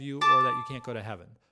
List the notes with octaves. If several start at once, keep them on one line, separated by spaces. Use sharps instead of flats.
A5 D6